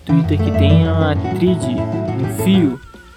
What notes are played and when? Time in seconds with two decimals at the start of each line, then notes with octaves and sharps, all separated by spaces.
0.09 E3 G5
0.24 F#2
0.39 A3
0.46 D5
0.54 F#2 E5
0.69 E3 D5
0.85 F#2 C#5
1.00 C#4 B4
1.15 A2
1.24 F#4
1.31 F#3
1.47 A2 E4
1.61 C#4 E4
1.78 A2 E4
1.92 F#3 E4
2.08 A2 F#4
2.23 C#4 G4
2.38 A2 A4
2.54 F#3 G4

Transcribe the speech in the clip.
Twitter que tem uma trid, um fio,